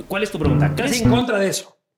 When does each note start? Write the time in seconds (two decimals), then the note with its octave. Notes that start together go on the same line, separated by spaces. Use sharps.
0.44 F2 D3
1.05 B2 B3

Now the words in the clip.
¿Cuál es tu pregunta? ¿Estás en contra de eso?